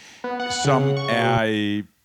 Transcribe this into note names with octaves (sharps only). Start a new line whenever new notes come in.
B3
F#5
C#3
C#6
B2